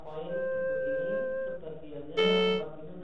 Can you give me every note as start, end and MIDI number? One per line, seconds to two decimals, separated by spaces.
0.25 1.55 72
2.17 2.57 54
2.17 2.60 69